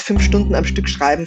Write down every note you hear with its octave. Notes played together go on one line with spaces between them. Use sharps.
C2 F#3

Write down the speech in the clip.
fünf Stunden am Stück schreiben